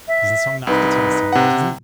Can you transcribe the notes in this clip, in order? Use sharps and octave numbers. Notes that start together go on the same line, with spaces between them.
E5
C2 D#4 B4
C3 F#5